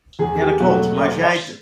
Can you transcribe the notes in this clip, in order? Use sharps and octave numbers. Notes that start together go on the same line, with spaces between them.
E2 G#4
G#4
G4
B2 F#3 A3 F#4